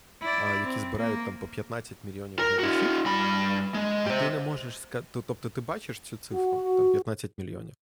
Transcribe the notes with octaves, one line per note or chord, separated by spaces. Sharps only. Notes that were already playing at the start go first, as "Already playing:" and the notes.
E4 D5
C4
A#3
A#4
E4 F#4
G2 B5
G#3
G4 C5
F#4